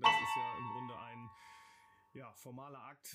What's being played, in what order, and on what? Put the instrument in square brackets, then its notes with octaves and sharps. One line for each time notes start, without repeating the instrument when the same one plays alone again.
[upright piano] A5 A#5 C#6 B6 E7 F#7